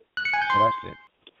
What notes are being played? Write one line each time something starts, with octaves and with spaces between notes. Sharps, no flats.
F#6
C#7
G#5
G6
C6